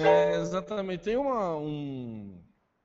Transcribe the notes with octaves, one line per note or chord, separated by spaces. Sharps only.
A4 D5 G5 A#5